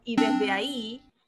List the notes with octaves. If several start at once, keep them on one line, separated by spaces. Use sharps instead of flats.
C4 D4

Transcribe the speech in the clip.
Y desde ahí